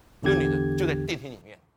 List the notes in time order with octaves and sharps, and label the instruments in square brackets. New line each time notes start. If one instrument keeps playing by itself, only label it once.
[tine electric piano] A1 E2 D3 G4 G#6